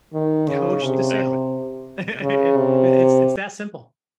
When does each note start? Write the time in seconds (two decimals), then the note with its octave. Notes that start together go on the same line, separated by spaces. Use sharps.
0.14 D#3
0.49 C#3
0.84 C3
2.23 C#3
2.57 C3